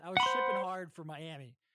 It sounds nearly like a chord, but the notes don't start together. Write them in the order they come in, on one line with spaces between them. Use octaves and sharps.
F#5 B5 C6 C5